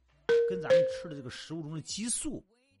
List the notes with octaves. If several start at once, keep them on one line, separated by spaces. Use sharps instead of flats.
A#4
C5